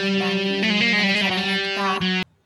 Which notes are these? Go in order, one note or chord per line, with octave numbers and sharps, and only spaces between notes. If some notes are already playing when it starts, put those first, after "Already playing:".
Already playing: G3
A3
G#3
A#3
G#3
G3
G#3
G3
F#3
G3
F#3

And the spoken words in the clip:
ngimbangin gimana caranya kita